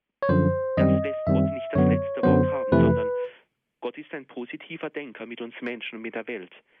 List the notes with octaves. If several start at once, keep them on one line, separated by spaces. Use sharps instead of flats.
C#5
F#2 D3 F3 C5
F#2 D#3 G3 C4 D#5
F#2 D#3 G3 C4 E5
F#2 D3 F#3 B3 C#5
F#2 D3 F#3 B3 C5
F2 C3 E3 A3 B4